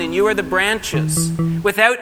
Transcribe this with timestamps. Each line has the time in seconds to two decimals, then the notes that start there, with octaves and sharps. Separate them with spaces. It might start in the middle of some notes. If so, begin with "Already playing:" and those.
Already playing: C4
0.94 D#3
1.17 E3
1.39 E3